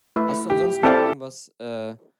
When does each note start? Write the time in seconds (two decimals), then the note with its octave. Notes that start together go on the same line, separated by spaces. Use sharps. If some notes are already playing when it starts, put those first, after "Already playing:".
0.16 A3 E4 B4 E5
0.50 G4
0.83 C4 E4 G4 A4 D5 F5